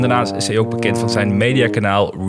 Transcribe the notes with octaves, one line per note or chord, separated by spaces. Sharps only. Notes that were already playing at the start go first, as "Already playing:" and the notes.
Already playing: G2
A#2
G#2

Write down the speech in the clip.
daarnaast is hij ook bekend van zijn mediakanaal